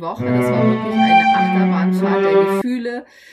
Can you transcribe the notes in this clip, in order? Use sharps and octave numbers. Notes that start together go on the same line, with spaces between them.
B2
A3
G5
F#3
G3